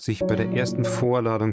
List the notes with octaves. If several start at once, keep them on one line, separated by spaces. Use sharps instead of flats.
F#3 C#5
A#2
D5
A#2
C#5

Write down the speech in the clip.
sich bei der ersten Vorladung